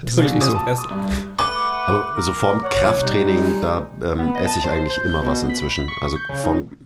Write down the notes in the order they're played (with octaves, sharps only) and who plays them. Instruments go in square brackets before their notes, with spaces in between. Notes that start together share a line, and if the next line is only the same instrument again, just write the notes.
[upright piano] A#1
D#6
A5
D#6
G2
[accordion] A3 B4 F#5 [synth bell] D6
[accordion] A#4
[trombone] C#5 [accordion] F#5
[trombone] G3 [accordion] G#3 D#4
[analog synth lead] B3
D#5
A5
C5
G6
B2
B5
B6
C#6
G6
C#3
D#4